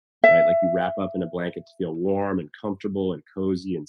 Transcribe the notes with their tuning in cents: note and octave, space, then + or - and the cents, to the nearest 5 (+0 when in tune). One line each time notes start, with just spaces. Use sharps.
E5 +20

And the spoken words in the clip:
right? Like you wrap up in a blanket to feel warm and comfortable and cozy and